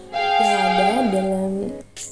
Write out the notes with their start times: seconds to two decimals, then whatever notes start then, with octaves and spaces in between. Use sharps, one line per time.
0.13 G#4 F5 G5